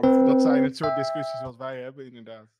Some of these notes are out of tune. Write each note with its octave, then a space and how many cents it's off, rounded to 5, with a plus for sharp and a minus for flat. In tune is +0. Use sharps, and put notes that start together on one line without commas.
C4 +0 B4 -30
E5 -5 G5 +35